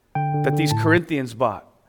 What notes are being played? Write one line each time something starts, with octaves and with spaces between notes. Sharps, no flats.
D3 G5
D3
D3
A2 A5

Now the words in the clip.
that these Corinthians bought.